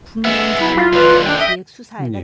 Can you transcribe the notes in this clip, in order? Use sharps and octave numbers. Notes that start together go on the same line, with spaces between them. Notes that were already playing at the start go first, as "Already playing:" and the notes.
G#3 B3 E5
E4
F4
D#2 D3 B4
D4 G5
D#5 E5